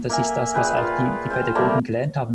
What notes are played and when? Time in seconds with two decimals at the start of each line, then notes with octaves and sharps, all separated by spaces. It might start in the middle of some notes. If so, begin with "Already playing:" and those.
0.09 A#3 E5 G#5
0.54 A#2 G#4 B4 G5
0.77 F4
1.30 C5 F5 G5
1.55 F3 G3 A3 A#3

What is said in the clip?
Das ist das, was auch die, die Pädagogen gelernt haben.